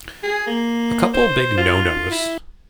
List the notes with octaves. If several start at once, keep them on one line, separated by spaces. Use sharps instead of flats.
G#4
A#3
C5
F4
E4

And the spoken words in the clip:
A couple big no-nos